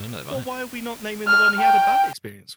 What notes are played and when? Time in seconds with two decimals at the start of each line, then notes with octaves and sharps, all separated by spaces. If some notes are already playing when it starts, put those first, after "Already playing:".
1.27 F6
1.59 G5